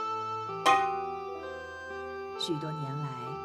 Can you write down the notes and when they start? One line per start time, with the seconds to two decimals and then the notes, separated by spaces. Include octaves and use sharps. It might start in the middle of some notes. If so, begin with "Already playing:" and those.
0.66 F#4 G5 C6 D#6 D#7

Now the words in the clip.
许多年来，